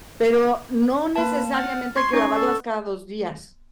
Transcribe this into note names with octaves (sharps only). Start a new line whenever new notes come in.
A#3 B4 A5
F#5 F6 A6
C6 C#6 G#6 C7
C#4 D#4 C#6
A4